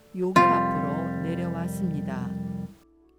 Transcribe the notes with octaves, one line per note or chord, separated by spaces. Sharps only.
C2 F2 G3 F4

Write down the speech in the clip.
요괴 앞으로 내려왔습니다.